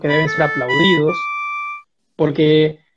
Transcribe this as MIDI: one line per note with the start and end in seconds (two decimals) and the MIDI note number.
0.09 0.24 83
0.27 0.62 69
0.69 0.96 83
1.09 1.77 86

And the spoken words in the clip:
que deben ser aplaudidos, porque